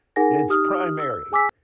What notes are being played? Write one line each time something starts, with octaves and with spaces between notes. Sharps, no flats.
D#4 G#4 A#4 F#5 G#5 A#6
D#4 G4 D#6 F6
E6
G#4 G#5 D6 E6 B6